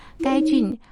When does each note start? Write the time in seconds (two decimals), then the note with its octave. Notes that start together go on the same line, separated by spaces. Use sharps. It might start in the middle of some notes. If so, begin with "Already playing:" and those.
0.20 E4
0.25 C#5
0.31 D#4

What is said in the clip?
该郡